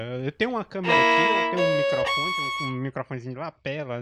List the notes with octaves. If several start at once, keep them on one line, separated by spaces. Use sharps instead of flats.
A#3 E4
C#5
C#6